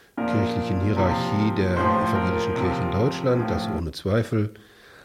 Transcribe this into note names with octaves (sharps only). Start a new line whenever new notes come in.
A#2 F3 A#4
C3 F3
A2 F3 C5
A#4
C3 F3
A2 F3